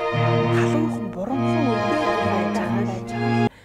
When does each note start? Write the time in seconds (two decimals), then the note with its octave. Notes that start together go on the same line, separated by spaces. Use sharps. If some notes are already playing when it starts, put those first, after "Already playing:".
Already playing: F4 A#4 D#5
0.14 A#2 D#3
0.43 A#2
1.32 A#2 F4 A#4 D#5 G#5
1.76 G#2
2.20 G#2
2.65 A#2
3.08 A#2 G#4 F5 G#5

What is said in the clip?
халуухан бурамхан үедээ байгаа байж байгаа л